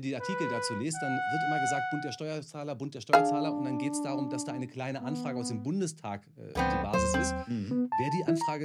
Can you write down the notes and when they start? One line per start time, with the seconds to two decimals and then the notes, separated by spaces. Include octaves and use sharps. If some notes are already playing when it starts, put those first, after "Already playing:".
0.20 B4
0.95 F#5
3.13 D4 G#4 F5
4.97 B3
6.55 C#2 D3 F3 B3 C4
6.93 D#2 F#3 C5
7.14 C4
7.71 B3
7.92 A5
8.28 E4
8.41 A#5